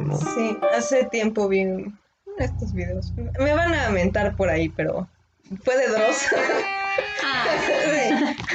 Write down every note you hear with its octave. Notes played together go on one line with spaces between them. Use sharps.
D#4 G4
C#5 D5 G5
A#1 F2 A2 C3
C#4
C4
G4
G#4
D#2
G#4
E3
G5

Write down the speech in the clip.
¿no? Sí, hace tiempo vi estos videos. Me van a mentar por ahí, pero fue de Dross. Ah, sí.